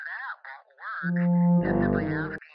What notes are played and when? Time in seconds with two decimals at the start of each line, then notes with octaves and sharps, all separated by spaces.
1.04 F3
1.61 G1
2.00 D#3